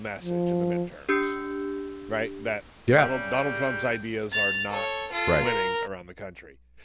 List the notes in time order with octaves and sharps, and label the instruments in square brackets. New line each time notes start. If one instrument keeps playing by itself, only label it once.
[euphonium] F3
[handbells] D4 G4 E6 G6 C#7
[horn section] C#3 G3 [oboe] G5
[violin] A6 F7
A4 C#5
F4 A4
A#4